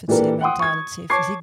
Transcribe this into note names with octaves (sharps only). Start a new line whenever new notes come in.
A#2 E3 D4 G4 A4 A#4
F#5 G5 C6 D#6
C#6 G#6
C#5 A5 C#6 D6 G#6 C7